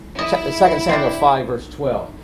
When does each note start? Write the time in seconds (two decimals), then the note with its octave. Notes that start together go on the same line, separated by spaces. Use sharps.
0.19 E4 D#5
0.89 C4 D4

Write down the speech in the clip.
2 Samuel 5, verse 12.